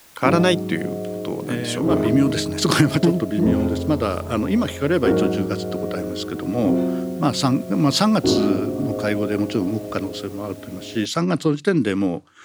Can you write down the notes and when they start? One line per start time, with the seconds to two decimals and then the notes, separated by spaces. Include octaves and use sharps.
0.22 G#2 F#3 C#4
1.82 F2 C3 D#3 G#3
3.42 F1 F2 C#3
5.02 G#2 F#3 C#4 F#4 A#4
6.63 C3 F#3 C4 F4
8.24 A#1 G#2 F3 C4 F#4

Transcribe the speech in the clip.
変わらないということなんでしょうか、えー、まあ、微妙ですね。そこはちょっと微妙です。まだあの今聞かれれば一応10月と答えますけども、まあ 3, まあ、3月の会合でもちろん動く可能性もあると思いますし3月の時点でも